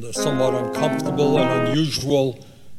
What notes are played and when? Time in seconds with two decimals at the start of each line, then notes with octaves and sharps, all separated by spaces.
0.15 G#3 C4
0.31 F4
0.46 G#4
0.61 C5
0.76 C3 A3
0.92 D#3
1.06 F#3
1.22 C3
1.36 E3 D#4
1.52 G#3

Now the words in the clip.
the somewhat uncomfortable and unusual